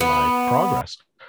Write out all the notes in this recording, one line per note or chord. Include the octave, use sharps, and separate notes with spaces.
B3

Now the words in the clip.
my progress.